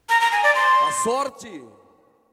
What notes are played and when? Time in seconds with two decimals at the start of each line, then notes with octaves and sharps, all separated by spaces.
0.09 A#5
0.21 A#5
0.32 G#5
0.44 D5
0.55 C6